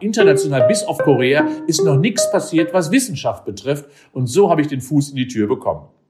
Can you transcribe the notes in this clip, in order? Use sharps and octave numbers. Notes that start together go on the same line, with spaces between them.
G4
D#5
C5
D#4
G4
D#5
C5